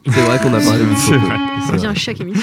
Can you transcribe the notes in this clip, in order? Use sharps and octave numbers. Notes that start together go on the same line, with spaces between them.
E4
D4
C#4